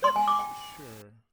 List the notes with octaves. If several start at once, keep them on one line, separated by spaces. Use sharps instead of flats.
C6
G#5
D6
G5